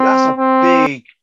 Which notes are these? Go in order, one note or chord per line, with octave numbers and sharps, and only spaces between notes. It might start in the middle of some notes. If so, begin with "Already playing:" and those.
Already playing: C4
C4